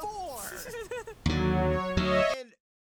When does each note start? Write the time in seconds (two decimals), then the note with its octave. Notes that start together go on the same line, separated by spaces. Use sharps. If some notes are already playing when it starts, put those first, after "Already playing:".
1.26 D#2 D3 F#3
1.64 C#5
1.97 D2 F#3 C#5 D#5 E5